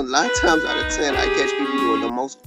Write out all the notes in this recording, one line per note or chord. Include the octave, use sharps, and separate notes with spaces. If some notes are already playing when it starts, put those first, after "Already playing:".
B4
D#4
G4 G#4
C#4